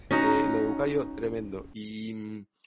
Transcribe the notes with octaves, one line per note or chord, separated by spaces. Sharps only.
C#4 D#4 F#4 A#5